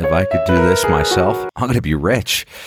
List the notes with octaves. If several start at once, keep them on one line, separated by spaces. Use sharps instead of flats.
C#5
E5
B4
A#4
G#4
F#4